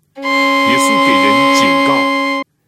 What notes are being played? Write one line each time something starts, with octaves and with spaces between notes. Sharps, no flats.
C#4 C6